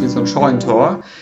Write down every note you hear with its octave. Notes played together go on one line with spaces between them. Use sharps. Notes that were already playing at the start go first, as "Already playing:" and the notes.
Already playing: G2 G3
G2
G3
F4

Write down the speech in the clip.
wie so ein Scheunentor